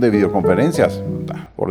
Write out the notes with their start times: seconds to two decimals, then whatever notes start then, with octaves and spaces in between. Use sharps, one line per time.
0.13 G#2 G#4
0.44 D#3 F#3 A4
0.74 G2 B4
1.05 D#3 F#3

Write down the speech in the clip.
de videoconferencias, por